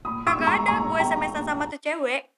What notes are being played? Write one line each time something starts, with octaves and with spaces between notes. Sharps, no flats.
A#2 B5 D#6
C#6 E6
G#3 B3
A#5 C#6
A#2 A#5 C#6
G#3 B3 G5 A#5
A#2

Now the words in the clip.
kagak ada gue SMS-an sama tuh cewek.